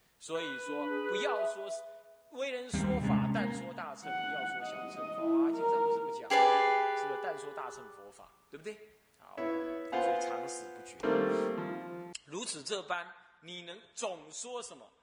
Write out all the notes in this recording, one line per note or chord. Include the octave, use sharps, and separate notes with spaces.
B4
D4
G#4
E5
D#2 G3 A#3 C4
C3 G#3 A#3 C#4
A#3
F#5
D#5
E4
A#4
G4 G#4 B4 D5
B3 E4 C#5 E5
B3 F4 C5 F5 F#5 G#5
D#3 G3 A3 A#3 C4
F3